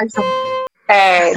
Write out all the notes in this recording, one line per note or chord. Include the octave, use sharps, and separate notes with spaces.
C5